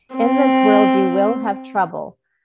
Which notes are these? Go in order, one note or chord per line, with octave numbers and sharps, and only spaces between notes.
C4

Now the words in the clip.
In this world you will have trouble,